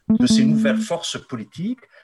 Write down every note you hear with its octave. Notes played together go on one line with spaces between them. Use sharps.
A3
B3
A3